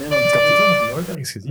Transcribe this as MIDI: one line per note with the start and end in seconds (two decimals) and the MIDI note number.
0.12 0.87 74